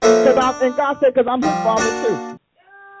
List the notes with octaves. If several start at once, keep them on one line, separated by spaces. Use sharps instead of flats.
F3 A3 A#3 C#4 A4 B4
D4
F3 G3
A#3 D4 F#4 D5 A5